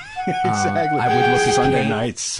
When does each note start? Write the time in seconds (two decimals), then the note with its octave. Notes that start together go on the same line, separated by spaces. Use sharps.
0.16 F#5
1.07 G#4 G5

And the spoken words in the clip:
exactly. Uh, I would look at Sunday cake. nights.